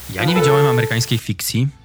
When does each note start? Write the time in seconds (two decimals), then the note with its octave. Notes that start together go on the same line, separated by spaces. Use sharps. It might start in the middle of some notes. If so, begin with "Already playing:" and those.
0.20 F3
0.28 B4
0.36 A4